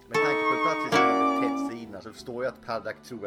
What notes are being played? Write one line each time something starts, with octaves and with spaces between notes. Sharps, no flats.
D#4 A4 C#6
A#3 C#4 E4 F#4 D5 D6